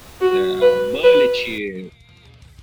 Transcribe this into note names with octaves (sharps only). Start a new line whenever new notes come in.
F#4
B4
B4